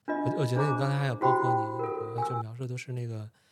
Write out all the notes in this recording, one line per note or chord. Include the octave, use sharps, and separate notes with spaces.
D4 F4 D#5
D4 G#4 C5 A#5 D6
E4 F#4 G4 C5 G5 B5
A4 A#4
G#5 E6